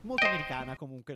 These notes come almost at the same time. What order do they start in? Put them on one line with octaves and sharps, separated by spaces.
G5 D#5 C5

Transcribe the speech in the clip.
Molto americana comunque.